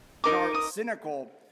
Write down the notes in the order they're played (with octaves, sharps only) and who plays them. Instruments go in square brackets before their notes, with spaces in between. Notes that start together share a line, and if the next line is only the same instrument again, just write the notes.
[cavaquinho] D#4 A#4 D#5 D6
D#6